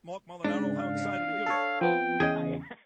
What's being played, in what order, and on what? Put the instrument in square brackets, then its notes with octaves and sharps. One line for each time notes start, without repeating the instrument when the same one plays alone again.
[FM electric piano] G#2 C#3 [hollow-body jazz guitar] D4
[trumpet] F5
[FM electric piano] A4 C#5
[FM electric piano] F3 B3 C4 [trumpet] G5
[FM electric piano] E2 C#3 [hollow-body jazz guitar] G#4 D#5